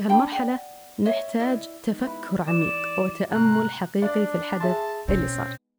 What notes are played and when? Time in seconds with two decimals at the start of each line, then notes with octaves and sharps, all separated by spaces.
0.09 D4 G5 B5
0.32 D5 F#5
1.05 C#5 D#5 E5
1.39 E4 D5 D#5
2.04 E4 B4
2.48 E3 D5 E7
3.32 G#2 C3 A#3 A#5 F#6
4.02 D4 D5
4.60 G#4 E5 A5 C6
5.08 B2 C4 C#4